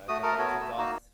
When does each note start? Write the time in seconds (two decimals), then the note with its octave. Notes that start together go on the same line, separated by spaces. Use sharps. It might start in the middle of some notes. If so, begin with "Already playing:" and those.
0.08 A3 F#4 D#6
0.23 A3 A4 A#4
0.39 B3 F#4 A4 C#5
0.61 A3 E6
0.77 A#3 D#4 F#4 E6